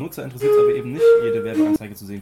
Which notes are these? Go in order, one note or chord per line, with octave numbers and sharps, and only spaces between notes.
G#4
A#4
D#4